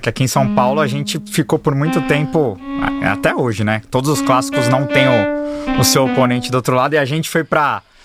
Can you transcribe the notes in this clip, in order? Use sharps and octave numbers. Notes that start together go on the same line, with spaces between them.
G#3
C4
C#4
C#4
D4
D4
C4
B3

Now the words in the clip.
Que aqui em São Paulo a gente ficou por muito tempo, até hoje, né? Todos os clássicos não tem o, o seu oponente do outro lado e a gente foi pra,